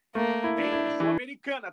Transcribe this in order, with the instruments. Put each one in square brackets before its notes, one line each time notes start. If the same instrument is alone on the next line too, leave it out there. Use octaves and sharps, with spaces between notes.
[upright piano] A3 [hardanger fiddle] A#3
[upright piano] E4
[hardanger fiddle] D4
[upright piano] E4
E3